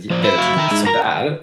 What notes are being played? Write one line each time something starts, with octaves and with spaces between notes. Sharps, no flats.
F3 C5 D5
E4 C5
F#3 F#4 F5
D#3 G5 A#5
G#3 D#4 G#4
A#4 A#5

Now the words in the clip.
väldigt likt som det är.